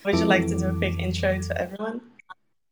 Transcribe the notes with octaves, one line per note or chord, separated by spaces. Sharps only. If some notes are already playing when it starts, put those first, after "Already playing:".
F2 E3 A4 D6